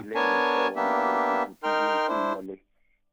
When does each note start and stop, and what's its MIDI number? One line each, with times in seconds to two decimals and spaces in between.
0.15 0.67 59
0.15 0.67 62
0.15 0.67 70
0.15 0.67 73
0.15 0.67 80
0.15 0.67 81
0.76 1.43 58
0.76 1.43 59
0.76 1.43 62
0.76 1.43 67
0.76 1.43 76
1.63 2.07 63
1.63 2.07 70
1.63 2.07 79
1.63 2.07 84
1.63 2.07 89
2.08 2.33 62
2.08 2.33 64
2.08 2.33 72